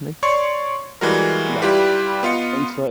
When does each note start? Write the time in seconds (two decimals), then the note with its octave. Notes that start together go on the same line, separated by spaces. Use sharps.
0.23 C#5 D5 C6 C#6
1.01 E3 G3 G#3 F#4 A#4
1.62 G3 E4 F4 G4 B4
2.23 B3 F4 D#5 C#7